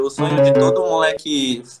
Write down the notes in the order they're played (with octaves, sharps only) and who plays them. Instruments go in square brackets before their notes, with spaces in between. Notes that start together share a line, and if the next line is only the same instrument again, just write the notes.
[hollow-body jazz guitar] D3 [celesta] A4
[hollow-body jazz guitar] D3
[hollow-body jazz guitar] C#3 [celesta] C#5
[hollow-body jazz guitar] C3 [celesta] A4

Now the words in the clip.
O sonho de todo moleque